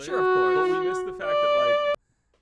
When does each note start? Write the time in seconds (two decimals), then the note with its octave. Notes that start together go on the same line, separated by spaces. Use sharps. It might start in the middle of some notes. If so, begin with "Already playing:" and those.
0.11 F#4
1.24 D5